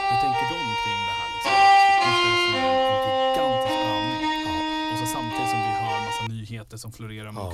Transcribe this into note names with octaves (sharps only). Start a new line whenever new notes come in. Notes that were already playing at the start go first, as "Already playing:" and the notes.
Already playing: G4
A#4
G4
F4
C4
D#4
D#4
G4
A#4